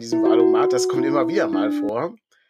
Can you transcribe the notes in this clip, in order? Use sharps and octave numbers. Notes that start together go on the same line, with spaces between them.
E4
F#4
F#4
E4
D4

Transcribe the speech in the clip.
diesem Wahlomat. Das kommt immer wieder mal vor.